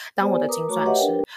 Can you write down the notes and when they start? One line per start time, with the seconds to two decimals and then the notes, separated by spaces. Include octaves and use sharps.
0.20 B3 G4 B4 C5 D5 G#5
0.49 A#4 B4 A#5 D6 D#6
0.68 A3 F#4 C#5 A#5 C#6 D6
0.85 G4 B4 C#5 D#5 E5 F#5
0.98 D4 G4 A#4 B4 G5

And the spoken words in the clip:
当我的精算师。